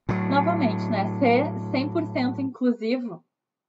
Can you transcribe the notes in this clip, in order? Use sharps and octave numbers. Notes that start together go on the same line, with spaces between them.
A2 F#3